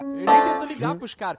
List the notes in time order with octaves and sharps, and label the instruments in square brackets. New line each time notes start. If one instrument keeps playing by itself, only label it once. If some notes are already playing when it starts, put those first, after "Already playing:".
Already playing: [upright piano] C#4
[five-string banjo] F3 A3 D4 A4